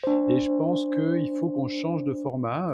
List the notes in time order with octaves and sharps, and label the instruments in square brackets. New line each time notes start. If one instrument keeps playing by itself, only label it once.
[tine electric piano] D4 C5